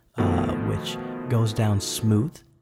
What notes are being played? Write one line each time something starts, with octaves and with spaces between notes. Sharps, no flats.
B2 D#3 F3 A3 B3